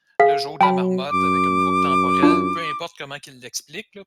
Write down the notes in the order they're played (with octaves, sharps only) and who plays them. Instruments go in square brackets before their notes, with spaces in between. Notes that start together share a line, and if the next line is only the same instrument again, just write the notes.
[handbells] G#4 F5 B6
[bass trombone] F#3 [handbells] G5 A5 B5
[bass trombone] F#2 [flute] D6
[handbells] D4 F4